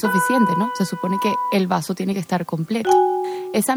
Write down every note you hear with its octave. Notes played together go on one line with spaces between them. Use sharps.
B4
F#4 G5 G#5